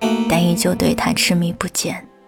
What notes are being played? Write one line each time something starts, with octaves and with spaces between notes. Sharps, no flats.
A3 A#3 D#4 F#4